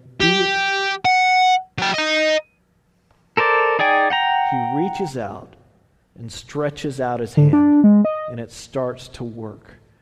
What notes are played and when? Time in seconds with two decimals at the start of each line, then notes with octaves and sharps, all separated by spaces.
0.20 G4
1.05 F#5
1.78 F#3 G5
1.94 D#5 A#5
3.37 A4 A#4 C5 D5
3.79 D#4 G#4 D5 G5 G#5
4.10 F#5 G5 A#5
7.37 D3
7.53 D4
7.84 G#3
8.05 D#5